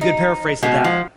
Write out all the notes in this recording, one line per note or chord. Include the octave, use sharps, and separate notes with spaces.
D#4
B2 G#3
F3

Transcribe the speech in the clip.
good paraphrase of that